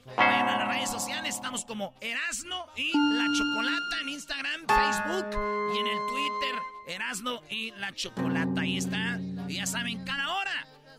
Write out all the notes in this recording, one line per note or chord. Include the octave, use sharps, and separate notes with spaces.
G#2 B2 C#4 C5
D4 F6
G#3 G#4 A5 C#6
C6
F#2 C3